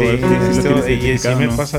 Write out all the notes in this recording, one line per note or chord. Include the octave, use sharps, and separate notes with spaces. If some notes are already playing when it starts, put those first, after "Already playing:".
F#3